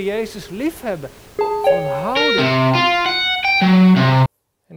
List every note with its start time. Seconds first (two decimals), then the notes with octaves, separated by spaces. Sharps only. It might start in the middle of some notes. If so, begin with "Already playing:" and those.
1.39 G#4 A5
1.64 C#5 G5
2.16 A#4
2.38 C3
2.75 F4
3.06 F#5
3.45 G5
3.62 F#3
3.97 C3